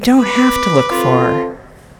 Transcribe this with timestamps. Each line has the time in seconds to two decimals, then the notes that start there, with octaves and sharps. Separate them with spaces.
0.19 B4 D6
0.91 C4 F4 A4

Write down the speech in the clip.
don't have to look far.